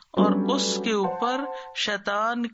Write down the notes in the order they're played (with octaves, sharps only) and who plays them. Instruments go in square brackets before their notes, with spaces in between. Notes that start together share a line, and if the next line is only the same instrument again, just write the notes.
[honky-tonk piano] F#3 G3 A3 B3 C#4 D4
C5 F#5 A5